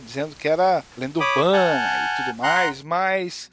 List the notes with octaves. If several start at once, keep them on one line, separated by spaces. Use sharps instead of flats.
C#5 B5 D6 D#6
F#5 G#5 A5 F6 G6
F#5 A#5 C6 F#6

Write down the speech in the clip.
dizendo que era lenda urbana e tudo mais, mas